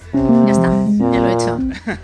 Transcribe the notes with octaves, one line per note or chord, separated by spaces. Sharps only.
C3 C#4
A#3
G#3
F3
G3
G#3
A#2 C4
A#3
C4